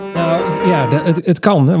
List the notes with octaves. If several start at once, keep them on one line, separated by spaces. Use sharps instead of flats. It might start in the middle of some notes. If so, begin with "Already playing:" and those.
Already playing: G3
F2 C5
G3 A#4
F2 A#4
D#3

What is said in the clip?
Nou ja, het, het kan.